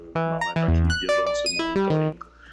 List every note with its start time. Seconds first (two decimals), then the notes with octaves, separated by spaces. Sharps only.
0.15 E3
0.41 A#5
0.56 E3
0.68 E2
0.90 F#6
1.09 D5
1.26 D5
1.46 D#7
1.59 E4
1.76 G3
1.90 D#3